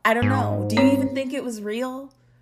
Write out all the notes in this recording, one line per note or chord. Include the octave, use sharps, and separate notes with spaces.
G#2
C4 C#5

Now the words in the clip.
I don't know. Do you even think it was real?